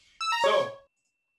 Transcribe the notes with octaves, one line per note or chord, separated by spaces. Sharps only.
E6
A#5
C#5